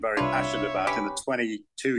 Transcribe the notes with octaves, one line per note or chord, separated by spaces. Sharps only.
C2 D4 F4 B4 C#5 E5
C#4 G4 B4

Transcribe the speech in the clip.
very passionate about in the 22